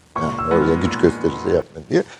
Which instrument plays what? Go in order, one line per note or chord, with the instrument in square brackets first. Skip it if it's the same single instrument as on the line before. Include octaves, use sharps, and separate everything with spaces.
[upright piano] A#2 [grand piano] C#6
[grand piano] E6
[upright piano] F3 G#3 B3
[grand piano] F6
[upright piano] A#2 [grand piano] E6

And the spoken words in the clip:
Yani oraya güç gösterisi yapma diye.